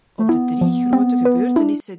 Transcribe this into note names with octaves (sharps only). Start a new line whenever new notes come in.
A3
B3 E4
F3
C4
B4
D4 E4